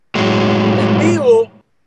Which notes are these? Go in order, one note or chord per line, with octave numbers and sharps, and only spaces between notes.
A2 F#3 G#3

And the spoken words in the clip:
en vivo